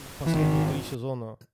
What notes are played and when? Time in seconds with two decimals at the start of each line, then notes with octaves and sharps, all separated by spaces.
0.26 E3
0.34 G#1 D#3